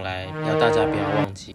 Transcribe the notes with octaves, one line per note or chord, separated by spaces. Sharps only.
D#3
D#3
D3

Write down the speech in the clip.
来，要大家不要忘记。